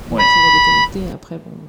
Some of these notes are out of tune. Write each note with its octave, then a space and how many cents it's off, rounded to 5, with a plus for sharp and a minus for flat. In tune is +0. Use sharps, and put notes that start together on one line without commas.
B5 -15